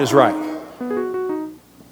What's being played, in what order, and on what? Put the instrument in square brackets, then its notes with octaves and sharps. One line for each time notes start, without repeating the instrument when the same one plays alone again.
[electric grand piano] E4
D#4
B3
G#4
F#4
F#4
D#4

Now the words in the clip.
is right?